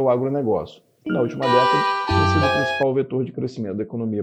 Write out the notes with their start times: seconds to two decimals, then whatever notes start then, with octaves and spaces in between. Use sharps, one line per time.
1.06 D#4 F6
1.42 G4 B4 A#6
2.07 F#2 E4 G4 A5
2.42 C5 E5 G#5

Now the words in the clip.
o agronegócio, que na última década tem sido o principal vetor de crescimento da economia